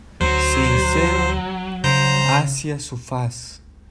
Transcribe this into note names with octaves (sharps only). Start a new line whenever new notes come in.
D2 F#3 C5
C#3 C5 A#5 G6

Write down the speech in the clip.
sincero hacia su faz,